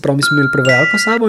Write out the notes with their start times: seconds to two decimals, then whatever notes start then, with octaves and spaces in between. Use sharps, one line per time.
0.23 F6
0.65 B6 F7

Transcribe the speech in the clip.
pravi, mi smo imeli prevajalko s sabo